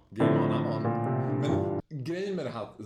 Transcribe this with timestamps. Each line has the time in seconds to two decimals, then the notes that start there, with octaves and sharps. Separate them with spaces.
0.20 A2 D3 F3 C4 E4
0.85 A#2
1.06 C3
1.27 D3
1.48 G2 D3 E3 G3 D4 F4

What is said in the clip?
Game on, I'm on. Men grejen med det här